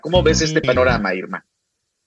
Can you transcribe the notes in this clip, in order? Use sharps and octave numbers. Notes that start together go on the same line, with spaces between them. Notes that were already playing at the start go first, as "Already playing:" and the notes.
C2
B1
D#3
C3
F2
F#1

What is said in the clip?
¿Cómo ves este panorama, Irma?